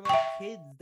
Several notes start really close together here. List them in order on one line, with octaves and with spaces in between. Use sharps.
C#6 G5 E5